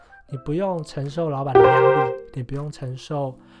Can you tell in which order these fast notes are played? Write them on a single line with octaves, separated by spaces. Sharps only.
G4 A#4 C5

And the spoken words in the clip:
你不用承受老板的压力，你不用承受